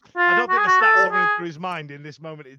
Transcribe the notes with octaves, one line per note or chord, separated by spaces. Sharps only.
F4
F#4
G#4
F#4
A4
G#4